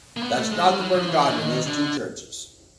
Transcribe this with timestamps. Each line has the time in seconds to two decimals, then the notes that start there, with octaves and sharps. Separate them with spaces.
0.17 A#3
0.23 B3
0.37 A3
0.51 G#3
0.67 G3
0.81 F#3
0.95 F3
1.09 E3
1.29 D3
1.38 D#3
1.67 D3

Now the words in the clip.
That's not the Word of God in those two churches.